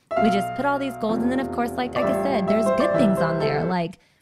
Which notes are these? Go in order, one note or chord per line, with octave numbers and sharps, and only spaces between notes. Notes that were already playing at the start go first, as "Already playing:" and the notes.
E5
B1 B2 F5
F1 E2 C3 F3
D5
A1 G2 F3 E5
E5
C5
D5
C2 C3 E3 E5
C5
A4